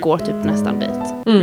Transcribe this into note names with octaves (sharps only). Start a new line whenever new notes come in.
G#3 E5
G#2
D5
B3
E5
B3
A5